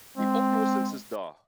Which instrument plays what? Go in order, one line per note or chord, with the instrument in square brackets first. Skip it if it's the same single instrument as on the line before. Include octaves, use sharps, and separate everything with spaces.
[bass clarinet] G#3 [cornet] C4